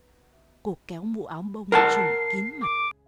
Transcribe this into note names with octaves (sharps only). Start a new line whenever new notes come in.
A#4 F#5 A5 C7
D6